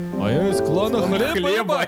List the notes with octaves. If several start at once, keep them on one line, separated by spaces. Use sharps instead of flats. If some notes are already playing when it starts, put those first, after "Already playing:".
Already playing: F3
G3 C4
A2 G4
A2 C4